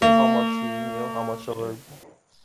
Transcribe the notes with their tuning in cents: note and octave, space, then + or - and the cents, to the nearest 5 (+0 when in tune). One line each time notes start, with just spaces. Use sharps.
A#3 -45